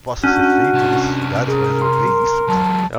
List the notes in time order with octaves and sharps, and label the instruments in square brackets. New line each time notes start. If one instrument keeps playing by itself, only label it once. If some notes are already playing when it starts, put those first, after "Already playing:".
[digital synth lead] C#4 [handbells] D4 F#6 G6 [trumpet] F#4
[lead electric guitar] C2 A5
[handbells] G#4 [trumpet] A#4
[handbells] C6
[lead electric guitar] F#3 G#3 [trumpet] A5